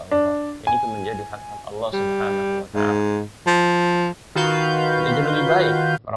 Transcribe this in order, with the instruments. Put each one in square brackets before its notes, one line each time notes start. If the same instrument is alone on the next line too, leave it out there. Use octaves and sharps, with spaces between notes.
[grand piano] D4
G#5
[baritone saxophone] G3
G#2
F3
[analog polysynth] D#3 F4 F#4 B4 F5 G6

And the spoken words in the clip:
Allah yang itu menjadi hak-hak Allah Subhanahu wa taala. Dan itu lebih baik. Para